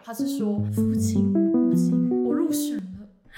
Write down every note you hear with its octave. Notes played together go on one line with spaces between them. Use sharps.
C#4
G#3
G#2
A3
G2
G3
E4
B3
F3
B3
F#4
D4
D4